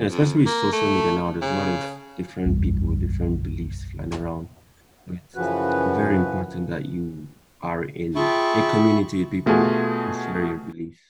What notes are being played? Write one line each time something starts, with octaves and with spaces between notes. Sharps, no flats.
F2
A#3
A3
C#3
F#1 B1 E2 G3
F#2 C#3 E3 F3 F#4 B4
F4 G#4 E5 G5 A5 B5 C#6
B2 A3 F4 G#4 F#5 G#5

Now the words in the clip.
know, especially with social media now, there's a lot of different people with different beliefs flying around. It's very important that you are in a community of people who share your beliefs